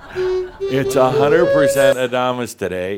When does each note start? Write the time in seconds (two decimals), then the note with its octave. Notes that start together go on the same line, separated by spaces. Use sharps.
0.15 F#4
0.60 G4
0.84 G4
1.13 A4
1.35 B4
1.43 C#5
1.74 C#5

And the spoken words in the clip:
it's 100% Adamus today.